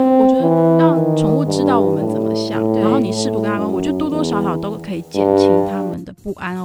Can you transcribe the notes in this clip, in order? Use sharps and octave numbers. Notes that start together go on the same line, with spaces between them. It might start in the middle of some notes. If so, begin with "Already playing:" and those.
Already playing: C4
E3
D#3
G2
A2
A2
A2
F#2
E2
G2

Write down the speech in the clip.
我觉得让宠物知道我们怎么想，然后你试图跟它沟通，我觉得多多少少都可以减轻他们的不安。